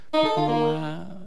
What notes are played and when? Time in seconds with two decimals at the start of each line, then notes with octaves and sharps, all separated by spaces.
0.14 D#4
0.25 A4
0.37 F4
0.48 A#3